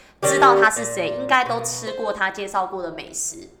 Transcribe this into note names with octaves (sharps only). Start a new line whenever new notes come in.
D#3 G3 C#4 G4
A#2
B2
C5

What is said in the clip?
知道他是谁，应该都吃过他介绍过的美食。